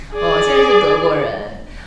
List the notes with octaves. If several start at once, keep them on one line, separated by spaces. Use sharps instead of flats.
G#4 D5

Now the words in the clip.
我现在是德国人，